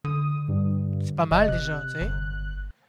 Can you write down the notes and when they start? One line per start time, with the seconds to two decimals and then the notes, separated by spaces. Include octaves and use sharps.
0.04 D3 D#6
0.48 G2
1.31 G1 D#5
1.48 C3 F#6
2.01 G1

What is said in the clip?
c'est pas mal déjà, tu sais.